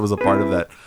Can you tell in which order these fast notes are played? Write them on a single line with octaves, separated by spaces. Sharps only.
G#4 B4 C4 E4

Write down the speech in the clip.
was a part of that